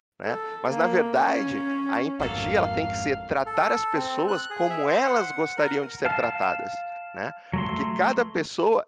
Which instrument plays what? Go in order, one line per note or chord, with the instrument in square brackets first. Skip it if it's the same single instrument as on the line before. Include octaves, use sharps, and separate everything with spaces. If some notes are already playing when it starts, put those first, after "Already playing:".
[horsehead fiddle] A4
A#3
C#4
[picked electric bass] G#1 F2 G#2 [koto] F#3 A#3 A4 [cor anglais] F5
[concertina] A4
C4
F#6
G#4
E5
C5
F#5
A#4
[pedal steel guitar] F5 A5 F6
F#3 A3 C6